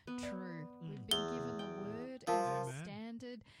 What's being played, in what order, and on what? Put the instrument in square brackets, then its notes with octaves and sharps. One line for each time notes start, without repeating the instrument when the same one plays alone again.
[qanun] B3
[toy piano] D5
[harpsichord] E2 [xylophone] G7
[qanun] G5
[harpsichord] F3 [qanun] F4 [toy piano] A#4 F5 A5